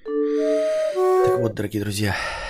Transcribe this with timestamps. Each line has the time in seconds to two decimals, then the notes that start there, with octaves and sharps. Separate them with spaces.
0.06 D4 A4
0.38 D#5
0.79 D5
0.94 F#4
1.18 G4 B4 C#5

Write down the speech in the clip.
Так вот, дорогие друзья,